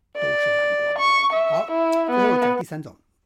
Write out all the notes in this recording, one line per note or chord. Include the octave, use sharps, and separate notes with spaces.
D5
C#6
E5
E4
B3